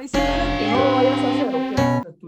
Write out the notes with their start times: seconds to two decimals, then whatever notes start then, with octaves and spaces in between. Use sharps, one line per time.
0.14 F1 C#4 D4 F5
0.75 C4 G4 B4
1.77 B2 C#4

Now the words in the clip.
Y si yo no Que quiero, no lo vayas a hacer, ok, esa es tu